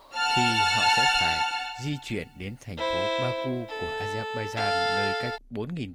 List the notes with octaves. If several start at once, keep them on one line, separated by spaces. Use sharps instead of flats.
F#5 A5 F6
E4 C5
A4
A4 F5